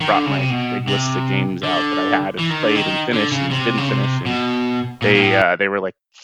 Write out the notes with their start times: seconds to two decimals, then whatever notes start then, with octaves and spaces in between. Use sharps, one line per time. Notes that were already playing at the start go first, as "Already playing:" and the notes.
0.01 D#3
0.12 D3
0.26 C#3
0.38 C3
0.50 B2
0.88 C3
1.63 D3
2.39 E3
2.50 D#3
2.63 D3
2.75 D#3
3.13 D3
3.32 C#3
3.51 C3
3.77 C#3
3.89 C3
4.26 B2
5.02 A#2
5.15 A#2
5.20 A2